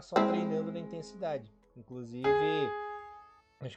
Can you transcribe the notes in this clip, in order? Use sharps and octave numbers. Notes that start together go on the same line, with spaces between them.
G#3 C4 E4
G#4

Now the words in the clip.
só treinando na intensidade. Inclusive, Acho